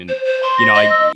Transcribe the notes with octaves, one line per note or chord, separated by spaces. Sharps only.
C5
C5
C6
A#6
D#5
E6